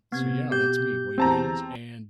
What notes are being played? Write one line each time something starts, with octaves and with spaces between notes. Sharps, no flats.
C3 B3 G#6
B2 G4 G6
E2 C4 A5 A#5